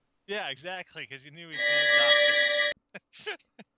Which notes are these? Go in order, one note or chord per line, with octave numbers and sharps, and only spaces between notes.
D5 G#6 A#6 B6